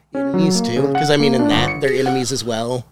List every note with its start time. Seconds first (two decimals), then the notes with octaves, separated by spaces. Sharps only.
0.15 C#4
0.34 F#3
0.55 A#3
0.76 C#3
0.95 F#5
1.20 A#3
1.39 D4
1.51 G1
1.68 C#7
1.83 G#4
2.06 F#5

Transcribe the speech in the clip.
enemies too, because I mean, in that they're enemies as well.